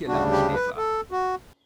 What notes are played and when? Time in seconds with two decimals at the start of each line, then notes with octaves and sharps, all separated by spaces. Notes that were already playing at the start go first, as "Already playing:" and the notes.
0.07 D2 C#3 G3 D4 F#4
0.31 G4
0.54 B4
0.77 A4
1.11 F#4